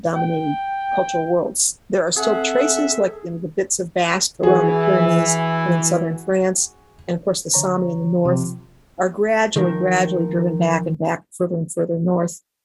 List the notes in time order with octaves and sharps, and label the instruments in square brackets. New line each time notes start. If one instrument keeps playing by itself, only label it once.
[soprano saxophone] G5
[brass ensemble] C4 E5 [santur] G#4 [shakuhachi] A4 [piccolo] F#5
[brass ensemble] E3 [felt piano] F#4 G#4
[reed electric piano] D3 C#5 A#5
[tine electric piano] C3 [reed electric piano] F3
[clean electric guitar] D#3 F3 D#4 A#4